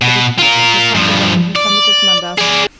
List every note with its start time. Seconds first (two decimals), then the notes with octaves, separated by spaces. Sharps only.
0.02 B2
0.39 F4 A#4
0.95 G2 F3
1.56 D5
2.38 G#4 D5